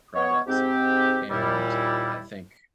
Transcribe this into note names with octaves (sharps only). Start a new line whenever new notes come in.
B3 C#5
G#2 C4 G4
D#2 A#2 G3 E4